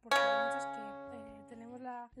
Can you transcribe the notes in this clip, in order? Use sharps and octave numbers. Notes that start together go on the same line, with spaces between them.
C#3 C#4